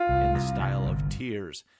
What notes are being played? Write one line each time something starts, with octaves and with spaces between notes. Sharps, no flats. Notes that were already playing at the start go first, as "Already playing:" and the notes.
Already playing: F4
C2
C2
C2
G1